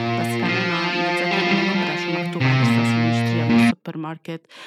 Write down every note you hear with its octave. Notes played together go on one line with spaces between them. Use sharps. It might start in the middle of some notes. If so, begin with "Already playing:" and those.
Already playing: A#2
F3
G3
F3
G3
F3
C3
A#2
A#2